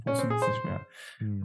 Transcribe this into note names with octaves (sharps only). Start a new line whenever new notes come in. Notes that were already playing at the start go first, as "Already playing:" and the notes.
C#4
C4
G#4
C5